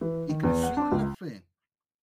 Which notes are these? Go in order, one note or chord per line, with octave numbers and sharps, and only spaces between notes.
E3
D#3
E2
F#5
D4
C#2